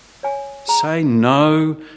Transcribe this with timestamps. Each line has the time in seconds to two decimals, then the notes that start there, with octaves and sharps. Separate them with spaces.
0.23 C#5 G#5
0.68 G#4 A#5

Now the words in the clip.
Say no